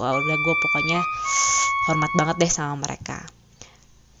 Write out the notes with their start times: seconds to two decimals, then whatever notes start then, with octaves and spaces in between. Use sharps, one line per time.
0.13 D6
0.95 D#6
1.26 C#6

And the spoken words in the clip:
Udah gue pokoknya hormat banget deh sama mereka